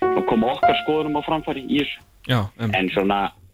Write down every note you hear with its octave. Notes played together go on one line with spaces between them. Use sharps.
F#4
F5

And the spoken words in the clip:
koma okkar skoðunum á framfæri í þessu. Já, um, en svona,